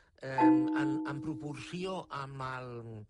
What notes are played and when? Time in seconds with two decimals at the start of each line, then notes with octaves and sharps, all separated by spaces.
0.38 D#4 F#4 B4 F5 A5